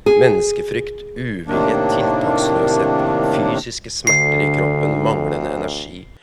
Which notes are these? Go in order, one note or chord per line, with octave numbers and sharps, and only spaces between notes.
G#4
A2 C3 D#3 A#3 D4
D2 D3 C7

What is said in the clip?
Menneskefrykt, uvilje, tiltaksløshet, fysiske smerter i kroppen, manglende energi.